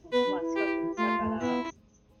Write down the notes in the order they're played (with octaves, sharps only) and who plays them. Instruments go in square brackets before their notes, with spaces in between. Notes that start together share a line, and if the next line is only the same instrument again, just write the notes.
[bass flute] B3 [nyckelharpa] B4
[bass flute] D4
E4
[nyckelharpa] G4
[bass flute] A3 [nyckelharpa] F4
[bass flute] A3
[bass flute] B3 [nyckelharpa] E4